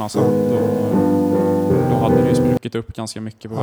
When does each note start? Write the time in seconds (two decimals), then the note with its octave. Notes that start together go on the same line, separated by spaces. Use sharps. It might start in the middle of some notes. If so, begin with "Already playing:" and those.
0.14 G#2 D#3 G#3 B3
0.52 G#2 D#3 G#3 B3
0.91 G2 F3 B3
1.31 G2 F3 B3
1.70 F2 C3 D#3 B3
2.08 F2 C3 D#3 B3